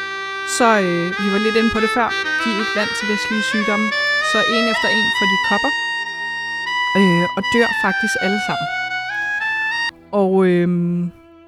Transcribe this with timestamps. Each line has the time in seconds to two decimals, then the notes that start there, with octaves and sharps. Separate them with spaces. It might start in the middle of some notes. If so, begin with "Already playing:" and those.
Already playing: G4
1.11 G4
1.17 G#4
1.74 G#4
1.78 A4
2.09 G4
2.25 D#4
2.40 E4
2.60 G4
2.81 A#4
3.01 B4
3.32 C5
3.54 D5
3.61 C#5
3.91 D5
4.22 D#5
4.54 E5
4.76 B5
4.83 A#5
5.15 B5
5.44 A#5
6.05 A#5
6.66 B5
7.43 B5
7.58 A#5
7.73 A5
7.88 G5
8.19 F#5
8.49 F5
8.69 F#5
8.90 F#5
9.10 G#5
9.41 A5
9.72 A#5